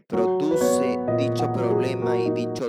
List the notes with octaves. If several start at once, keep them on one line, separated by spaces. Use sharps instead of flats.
F#3 F#4
B4
B3 C#5
A#2 D#5
F#5
F#3
G#4
A#3 F#4
D#4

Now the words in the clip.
produce dicho problema y dicho